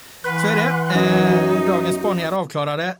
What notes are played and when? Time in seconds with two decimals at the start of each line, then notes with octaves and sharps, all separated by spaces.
0.24 E3 B4 F#5 C6 F#6
0.95 F#2 D#4 F#4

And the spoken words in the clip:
Så är det. Eh, dagens spaningar avklarade.